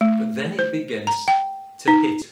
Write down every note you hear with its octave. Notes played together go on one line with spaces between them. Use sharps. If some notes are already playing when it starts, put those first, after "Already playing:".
A3
C5
A#5
G5
D#4